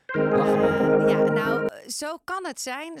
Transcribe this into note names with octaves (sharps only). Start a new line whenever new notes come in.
C5
D#3 G#3 C4 A#4
G#4
G#4
A#4
D#3 G#3 C4 A#4
D#3 G#3 C4